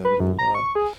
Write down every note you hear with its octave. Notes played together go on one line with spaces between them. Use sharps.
B4
F#2
A#5
C#6
G#4